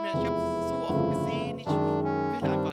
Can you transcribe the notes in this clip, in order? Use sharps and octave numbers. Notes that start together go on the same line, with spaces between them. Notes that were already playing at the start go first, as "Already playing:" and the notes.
Already playing: E4
F1 E2 C3 F3 G#3
G1 F2 C#3 F3 A3
F#2 D#3 G#3 D4
C#4
G2 D#3 G3 C4 D4